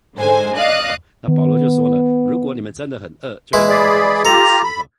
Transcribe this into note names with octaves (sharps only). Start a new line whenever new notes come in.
G#2 D3 G#3 C5 G#5
D5 D#5 F5 D#6 F#6
D#3 B3
E3 G#3 E4
G#4 D5 B5
F4 G4 A4 A#5
B5